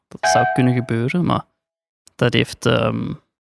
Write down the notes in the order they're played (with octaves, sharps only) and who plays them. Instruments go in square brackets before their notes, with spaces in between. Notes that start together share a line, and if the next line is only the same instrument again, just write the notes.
[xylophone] E5 F#5 G#5 G6 G#6